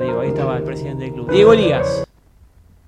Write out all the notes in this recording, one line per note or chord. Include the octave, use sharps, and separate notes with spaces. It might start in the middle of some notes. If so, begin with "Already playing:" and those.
Already playing: F#2 D3 F3 C5
A#4
C#2 C3 D#3
E2 C#3 F3 B4
B4
C5
D5
C5
C#5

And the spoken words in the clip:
Diego. Ahí estaba el presidente del club. Diego Elías.